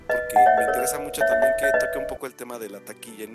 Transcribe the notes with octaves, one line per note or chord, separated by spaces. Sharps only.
B4 D#5
D#5 F#5
C#5 E5
B4 D#5
A#4 C#5
B4
C#5 E5
C#5 E5
C#5 E5
C#5 E5
B4 D#5